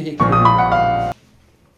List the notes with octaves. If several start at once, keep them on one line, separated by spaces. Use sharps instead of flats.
A#1 A#2 F3 C#6
D#6
B5
F#5
F5